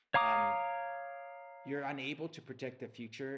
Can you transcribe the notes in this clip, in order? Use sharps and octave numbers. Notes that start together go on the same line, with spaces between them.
C#5 F5 A#5 D6 D#6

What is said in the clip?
um, you're unable to predict the future.